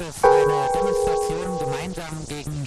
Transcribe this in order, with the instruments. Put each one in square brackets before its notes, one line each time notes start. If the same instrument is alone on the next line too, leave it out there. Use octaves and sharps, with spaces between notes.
[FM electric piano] G#4 A#4 B4 G5 C#6